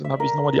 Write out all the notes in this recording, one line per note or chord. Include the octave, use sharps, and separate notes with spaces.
E5
D5
A#4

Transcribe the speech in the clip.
dann habe ich nochmal die